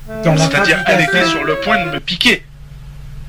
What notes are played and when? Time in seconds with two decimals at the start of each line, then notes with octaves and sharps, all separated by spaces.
0.08 A3
0.29 C#4
0.57 G5
0.85 F5
1.07 G4
1.21 E4
1.49 C#5
1.67 F5
1.84 F4